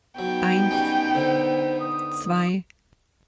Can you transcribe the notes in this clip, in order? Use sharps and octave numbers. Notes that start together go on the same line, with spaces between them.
F#3 B3 D#4 G5
G3 C#4
D3 C5
D#6